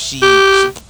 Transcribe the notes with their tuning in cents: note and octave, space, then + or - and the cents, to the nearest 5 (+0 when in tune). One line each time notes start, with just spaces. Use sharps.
G4 -10